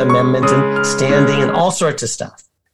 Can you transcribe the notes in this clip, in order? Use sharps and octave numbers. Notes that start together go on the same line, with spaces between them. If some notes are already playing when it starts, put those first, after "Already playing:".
Already playing: C#3 G#3 C#4
C#6
C#3 G#3 C#4 D#6
F6
C#3 G#3 C#4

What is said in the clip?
Amendment and standing and all sorts of stuff.